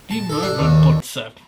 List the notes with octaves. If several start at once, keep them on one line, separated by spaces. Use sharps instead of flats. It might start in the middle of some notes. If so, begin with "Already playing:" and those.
A5
A4
D4
D#2